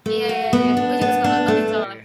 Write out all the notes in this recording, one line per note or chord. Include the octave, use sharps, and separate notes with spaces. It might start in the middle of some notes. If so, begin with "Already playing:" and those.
A3
F#4
B3
D4
B3
D4
A3